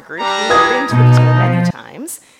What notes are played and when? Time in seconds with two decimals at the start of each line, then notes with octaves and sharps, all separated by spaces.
0.19 G3 D4 A#5
0.50 B4 D#6 G#6
0.90 B2 D#4
1.34 F3